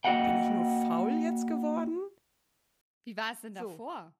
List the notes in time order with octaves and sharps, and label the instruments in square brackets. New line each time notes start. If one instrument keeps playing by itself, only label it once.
[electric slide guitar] A#3 F#4 D#5 F#5 G5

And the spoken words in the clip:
bin ich nur faul jetzt geworden? Wie war es denn davor?